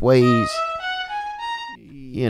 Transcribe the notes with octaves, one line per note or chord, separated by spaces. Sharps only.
D#5
E5
F#5
G#5
A#5